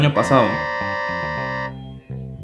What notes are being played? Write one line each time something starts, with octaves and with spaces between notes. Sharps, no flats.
C5 D5 A#5 B5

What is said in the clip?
año pasado.